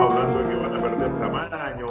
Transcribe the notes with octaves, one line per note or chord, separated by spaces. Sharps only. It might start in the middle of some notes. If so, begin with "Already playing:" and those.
Already playing: F3 F#4
A#3
A#3
F3
F3
F3
C#3
A#3